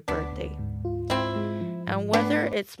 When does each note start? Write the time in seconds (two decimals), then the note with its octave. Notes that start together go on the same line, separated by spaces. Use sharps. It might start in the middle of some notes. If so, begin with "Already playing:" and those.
0.08 D2 B3 D4
0.33 D2
0.59 G#2
0.85 F4
1.10 G#2 C4 E4
1.36 G#3
1.61 F3
1.87 G#2
2.12 A3 B3 D4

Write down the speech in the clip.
birthday. And whether it's